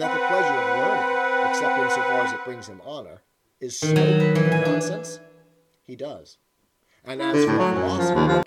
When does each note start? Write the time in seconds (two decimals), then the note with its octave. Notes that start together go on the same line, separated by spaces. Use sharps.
0.01 C4 B4 F#5
3.82 D#3
3.96 F#3
4.20 B4
4.35 E3
4.52 G#5
4.65 D4
7.19 E4
7.33 D3
7.47 A2
7.59 F#3
7.73 F#2
7.98 F3
8.15 D#2
8.28 F3